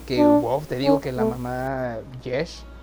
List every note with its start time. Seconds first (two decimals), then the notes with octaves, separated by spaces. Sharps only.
0.17 D4
0.84 C#4
1.18 A3